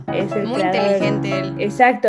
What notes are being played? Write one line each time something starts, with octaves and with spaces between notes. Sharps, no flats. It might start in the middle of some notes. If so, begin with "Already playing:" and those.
C#2 C#3 E3 D#5 F#5
C#5 E5
C#5 E5
E5 G#5
C#2 C#3 E3 B4 D#5
C#5 E5